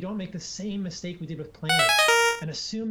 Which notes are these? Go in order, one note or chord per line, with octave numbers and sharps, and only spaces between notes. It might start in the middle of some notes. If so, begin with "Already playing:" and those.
F#5
E5
G#5
D#5
A#4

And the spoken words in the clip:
don't make the same mistake we did with plants and assume